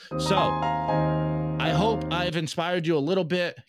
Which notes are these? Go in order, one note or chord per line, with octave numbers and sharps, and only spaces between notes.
D#2 D#3 C4 D#6
A#5 D#6
G#5 C6
F5 A#5
D#2 D#3 C4 D#5 G#5
D#2 D#3 C4 F5